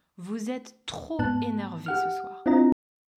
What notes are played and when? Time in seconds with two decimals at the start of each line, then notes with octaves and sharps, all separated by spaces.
1.19 G#2 B3 A5 F#6
1.86 G4 F#5 F6
2.46 C4 D4 E4 F4 D#5 A#5